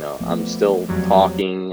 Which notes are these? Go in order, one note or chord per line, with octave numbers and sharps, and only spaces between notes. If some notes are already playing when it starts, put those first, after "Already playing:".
F3 A3 B3
F2 F#3 G3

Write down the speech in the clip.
know, I'm still talking